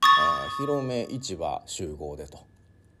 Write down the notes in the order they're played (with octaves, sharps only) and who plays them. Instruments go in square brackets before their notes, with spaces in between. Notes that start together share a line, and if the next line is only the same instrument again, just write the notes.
[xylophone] C#6 D#6 A6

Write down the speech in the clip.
えー、広め市場集合でと。